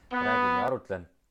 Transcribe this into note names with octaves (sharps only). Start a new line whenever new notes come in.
B3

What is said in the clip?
räägin ja arutlen.